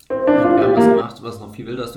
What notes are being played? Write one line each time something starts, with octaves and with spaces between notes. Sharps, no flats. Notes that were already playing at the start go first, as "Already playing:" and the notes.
C4
D4
F4
G4
A#3